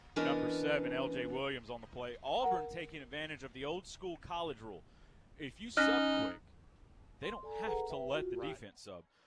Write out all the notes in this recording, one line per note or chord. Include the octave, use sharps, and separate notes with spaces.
E3 B3 C#4 D4 A#4 D#5
A#4 F#5 A#5
C#4 D#4 F6 F#6 A#6
C6
A4 D5 G#5 A#5
G#4 A4 B4 F#5 A#5
B4 E5 G5
F4 F#4
G4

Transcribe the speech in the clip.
Number seven, LJ Williams on the play. Auburn taking advantage of the old school college rule. If you sub quick, they don't have to let the Right. defense sub.